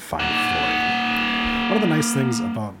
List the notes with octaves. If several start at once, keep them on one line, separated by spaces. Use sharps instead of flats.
A#3 F#5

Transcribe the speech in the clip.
find Florian. One of the nice things about